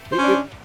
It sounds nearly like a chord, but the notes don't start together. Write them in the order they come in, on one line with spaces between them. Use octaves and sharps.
C5 C#4 D4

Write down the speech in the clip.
Eu, eu